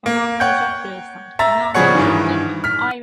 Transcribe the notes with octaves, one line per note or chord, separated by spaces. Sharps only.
A#3
C#5 F#5 G5 G6
E5 A#5 A6
C#3 F3 G3 G#4 C#5 F#5
G2 D#3 E3
F6 B6